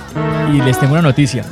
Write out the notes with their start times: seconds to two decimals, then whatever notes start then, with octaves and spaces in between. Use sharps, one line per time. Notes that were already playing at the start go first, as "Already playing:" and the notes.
0.15 D#3 A3
0.59 B3 D#4
0.72 F#4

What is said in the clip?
y les tengo una noticia.